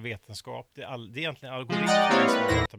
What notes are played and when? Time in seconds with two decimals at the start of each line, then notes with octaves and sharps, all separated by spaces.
1.69 F3 G#3
1.86 D5 D#5 F#5 G5 A#5 A6
2.10 A#3 C4 E4 G4 C#5 F5
2.28 B4
2.48 D#2 A2 E4 C5 A#6